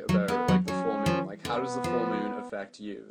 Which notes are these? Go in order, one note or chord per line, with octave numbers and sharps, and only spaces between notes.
F#3
G#3 B3
F#3
F#3 C#4
F3
D3 B3
F3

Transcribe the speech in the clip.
about like the full moon? Like, how does the full moon affect you?